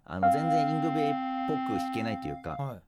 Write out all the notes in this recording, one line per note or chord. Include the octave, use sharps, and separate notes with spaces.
C4 F5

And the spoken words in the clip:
あの全然イングベイっぽく弾けないというか、はい。